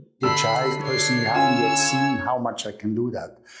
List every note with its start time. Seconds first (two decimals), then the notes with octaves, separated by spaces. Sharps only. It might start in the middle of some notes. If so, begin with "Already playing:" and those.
0.23 D3 B5 E6 C7
0.82 D4 C#5 C7
1.35 C#4 F4 G#5 E6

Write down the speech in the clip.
which I personally haven't yet seen how much I can do that.